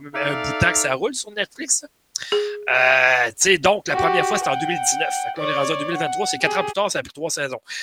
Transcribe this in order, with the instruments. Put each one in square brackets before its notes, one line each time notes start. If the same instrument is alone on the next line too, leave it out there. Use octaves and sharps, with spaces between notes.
[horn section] D#4 A4 D5 E5 F5
[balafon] G#4
[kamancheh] F#4 G4
F#5 G5
C#5 D5
F#5
G4 G#4